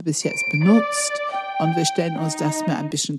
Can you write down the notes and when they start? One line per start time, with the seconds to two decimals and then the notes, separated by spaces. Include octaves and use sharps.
0.26 D7
0.64 D5
1.33 G5
2.19 D#4